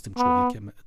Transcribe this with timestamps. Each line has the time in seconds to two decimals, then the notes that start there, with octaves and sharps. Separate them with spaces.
0.17 B3